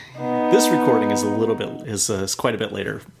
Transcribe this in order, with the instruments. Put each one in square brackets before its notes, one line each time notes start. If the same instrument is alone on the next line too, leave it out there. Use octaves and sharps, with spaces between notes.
[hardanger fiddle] B3 [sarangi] D#4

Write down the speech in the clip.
this recording is a little bit is, uh, is quite a bit later.